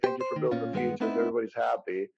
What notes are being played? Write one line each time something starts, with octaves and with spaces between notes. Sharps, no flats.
G4 C5
C5
D#3
A#2 C#4 F4
G2 D#3 G#3 B3 B4 F#5
A3 B3 C4 D#4 E4